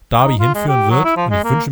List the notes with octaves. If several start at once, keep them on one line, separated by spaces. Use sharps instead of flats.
D#4
F4
G#3
G4
F#3
E4
F3
G#3
A#3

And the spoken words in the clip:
Darby hinführen wird? Und ich wünsche